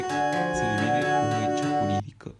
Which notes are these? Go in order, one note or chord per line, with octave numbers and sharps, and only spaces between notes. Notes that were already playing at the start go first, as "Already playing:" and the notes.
Already playing: F#4
D3 G#5
F3
F#4
D3
D3 F#4
D3
F#4
D3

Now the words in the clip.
aquí se divide un hecho jurídico